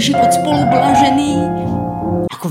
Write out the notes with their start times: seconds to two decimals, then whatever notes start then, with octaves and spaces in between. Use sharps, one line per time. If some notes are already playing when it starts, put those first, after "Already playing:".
Already playing: F2 C#3 F#3 C#5
0.14 F2 C#5 F5
0.51 C#3 F#3 F#5
0.62 F5
0.70 D#5 F#5
0.84 F#5
0.89 A#1 F5 G#5
1.26 G#2 F3
1.64 A#1
2.01 G#2 F3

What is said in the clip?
život spolu blažení. Ako